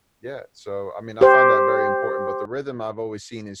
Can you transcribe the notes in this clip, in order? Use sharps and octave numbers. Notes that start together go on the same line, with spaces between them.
G4 C5